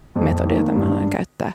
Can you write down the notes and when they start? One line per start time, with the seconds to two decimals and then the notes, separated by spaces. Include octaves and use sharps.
0.16 F2
0.45 D#3 A#3
0.75 G2